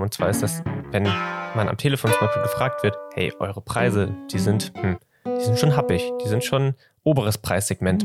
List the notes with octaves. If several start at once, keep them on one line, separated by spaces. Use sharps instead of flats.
G1 D#3
D#1 A#3 C#4
E3
G#2 C#3 F3 G3
C#2
G2 F3
D4 A4 B4 D5
F#3 D#4 G4 B4 E5
C#4
D3 F#3 G3 C4
F4 A4 F5 F#5
B3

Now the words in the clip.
Und zwar ist das, wenn man am Telefon zum Beispiel gefragt wird, hey, eure Preise, die sind, hm, die sind schon happig, die sind schon oberes Preissegment.